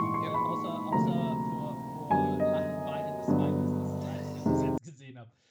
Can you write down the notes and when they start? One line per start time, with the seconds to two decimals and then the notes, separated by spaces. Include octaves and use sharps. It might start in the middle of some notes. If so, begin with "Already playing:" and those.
Already playing: A#1 G#2 E3 C6 C#6
0.14 C6
0.34 B5
0.92 D2 C3 F3 A#3 A#5
2.10 F#2 D3 G3 B3 G#5
2.40 D#5
3.28 G1 G2 D3 F#3 B3
4.46 F1 F2 C3 D#3 G#3